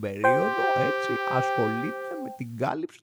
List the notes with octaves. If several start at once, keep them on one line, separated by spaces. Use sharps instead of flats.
G4 C5 G5